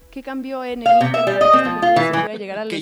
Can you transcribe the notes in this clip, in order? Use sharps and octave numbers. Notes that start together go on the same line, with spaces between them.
F5
C3
E5
G3
D#5
C4
F3
F4
E3
E3